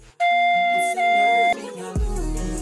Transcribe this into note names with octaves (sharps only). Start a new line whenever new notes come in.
F5
F#5
F5